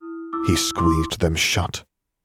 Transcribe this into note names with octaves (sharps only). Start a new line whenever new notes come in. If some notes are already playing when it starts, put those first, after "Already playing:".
Already playing: E4 D#6 F6
E4 D6 E6
E4 C6 D6